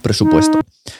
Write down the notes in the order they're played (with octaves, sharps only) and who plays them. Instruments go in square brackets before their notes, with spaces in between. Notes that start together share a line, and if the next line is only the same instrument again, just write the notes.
[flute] D#4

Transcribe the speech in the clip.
presupuesto.